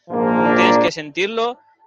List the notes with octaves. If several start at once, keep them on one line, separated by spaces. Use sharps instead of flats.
A#1 G#2 F3 A#3
D4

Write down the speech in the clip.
tienes que sentirlo,